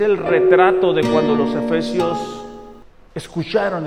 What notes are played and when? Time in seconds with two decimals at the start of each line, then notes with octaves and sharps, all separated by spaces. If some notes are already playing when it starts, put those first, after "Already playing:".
0.24 F#4 D5 F5
1.02 A#3 D4
2.00 G#4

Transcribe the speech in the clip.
el retrato de cuando los efesios escucharon